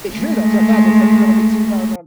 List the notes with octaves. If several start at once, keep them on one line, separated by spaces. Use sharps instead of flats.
G#3 A3